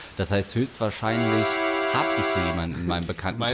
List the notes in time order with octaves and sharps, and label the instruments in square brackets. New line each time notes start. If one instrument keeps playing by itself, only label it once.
[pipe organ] E4 G4 C#5 F5 F#5